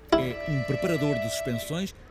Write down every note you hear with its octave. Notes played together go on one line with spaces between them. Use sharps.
E4 D5 E5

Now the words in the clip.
é um preparador de suspensões,